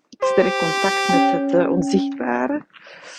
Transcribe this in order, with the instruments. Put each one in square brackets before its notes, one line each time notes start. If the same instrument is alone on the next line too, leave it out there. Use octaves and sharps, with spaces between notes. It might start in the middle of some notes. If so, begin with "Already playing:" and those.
[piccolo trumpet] G4 [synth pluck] C5
[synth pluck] C#4 G5